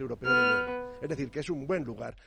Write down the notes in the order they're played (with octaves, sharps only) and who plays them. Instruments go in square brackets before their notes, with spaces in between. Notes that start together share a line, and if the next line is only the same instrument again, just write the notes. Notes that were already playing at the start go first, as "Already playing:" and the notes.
[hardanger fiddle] B3 [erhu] F6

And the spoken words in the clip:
europeo de nuevo. Es decir, que es un buen lugar.